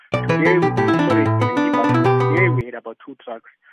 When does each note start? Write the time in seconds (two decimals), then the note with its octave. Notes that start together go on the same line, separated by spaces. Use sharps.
0.14 B1 D5
0.29 E3 B4
0.45 E3 A4
0.62 B1 G4
0.77 A2 G4
0.88 E4
0.93 E3
0.99 D4
1.10 A2 E4
1.26 A2
1.41 B3
1.57 D4
1.73 B3
1.84 D4
1.89 B2
1.94 E4
2.04 B2 G4
2.20 B3
2.37 B2